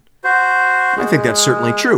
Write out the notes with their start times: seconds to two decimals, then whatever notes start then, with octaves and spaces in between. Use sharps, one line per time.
0.24 F#4 C5
0.97 G#3